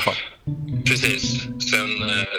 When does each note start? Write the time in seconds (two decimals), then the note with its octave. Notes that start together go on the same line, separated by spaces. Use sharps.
0.47 D3 D4
0.72 B2 B3
0.85 C3 C4
1.04 C3 C4
1.23 B2 B3
1.99 A2 A3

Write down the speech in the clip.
fall. Precis. Sen eh,